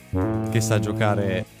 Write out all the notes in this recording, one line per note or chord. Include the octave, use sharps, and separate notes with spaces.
F#2
A2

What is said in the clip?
che sa giocare